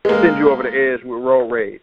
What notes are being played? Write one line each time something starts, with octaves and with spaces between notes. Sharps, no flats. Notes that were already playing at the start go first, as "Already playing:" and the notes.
G#3 A#3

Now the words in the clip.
send you over the edge with road rage?